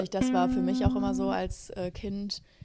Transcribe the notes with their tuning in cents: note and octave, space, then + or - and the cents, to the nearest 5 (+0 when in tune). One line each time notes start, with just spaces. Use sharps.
C4 -45